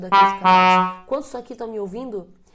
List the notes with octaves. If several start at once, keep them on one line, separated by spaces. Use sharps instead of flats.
G3
F#3